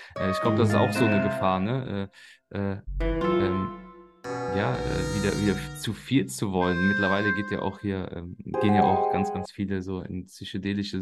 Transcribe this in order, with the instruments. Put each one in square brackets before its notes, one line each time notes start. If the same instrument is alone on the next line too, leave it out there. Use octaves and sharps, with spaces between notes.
[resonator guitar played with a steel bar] C#5 [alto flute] D#5
[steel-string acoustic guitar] D#2 G#2 G#3 [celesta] E4
[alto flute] D#5 [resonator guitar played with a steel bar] F5 [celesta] A6 D#7
[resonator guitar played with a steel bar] D3 F#3 C4 [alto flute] E4 [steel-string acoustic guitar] C5 [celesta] E5 E7
[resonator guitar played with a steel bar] C3 [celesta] E5 [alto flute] F5
[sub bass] F#1
[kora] E3
[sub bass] F#3 [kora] F4 A4
[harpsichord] B2 [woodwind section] G3 B3 C#4
[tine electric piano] A#1 D3 [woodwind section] B3 D#4 [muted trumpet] A#4
[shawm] C5
[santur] G4 G#4 C5
[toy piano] F#5
[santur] G#3 B5 [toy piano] G5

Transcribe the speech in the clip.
Äh, ich glaube, das ist auch so eine Gefahr, ne? Äh, äh, ähm, ja, äh, wieder, wieder zu viel zu wollen. Mittlerweile geht ja auch hier, ähm, gehen ja auch ganz, ganz viele so in psychedelische